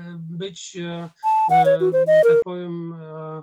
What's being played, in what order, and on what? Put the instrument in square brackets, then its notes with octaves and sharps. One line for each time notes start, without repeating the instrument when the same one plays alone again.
[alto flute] A5
F#5
C#5
F#4
C5
D#5
A#4